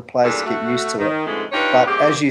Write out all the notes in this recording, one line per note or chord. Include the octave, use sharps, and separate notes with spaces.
E2 A#2 G3 D4 A4 F5
A3 F#4
D#3
F2 G#2 B2 D3 G#3 A3
D4 D#4 F4 G4 B4 C#5
G3 A#3 C4 C#4 G4 G#4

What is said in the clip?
players to get used to it. But as you